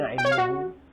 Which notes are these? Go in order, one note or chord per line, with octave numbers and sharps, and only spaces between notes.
G5
C#5
F5
F#4